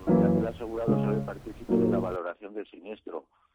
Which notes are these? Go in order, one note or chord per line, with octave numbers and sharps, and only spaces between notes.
F#2 E3 A#3 E4
C#3 G#3 C#4
A#2 F#3 A#3 D#4